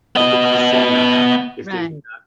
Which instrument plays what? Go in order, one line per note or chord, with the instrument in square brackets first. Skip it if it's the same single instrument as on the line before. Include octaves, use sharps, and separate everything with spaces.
[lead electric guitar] B3 D#5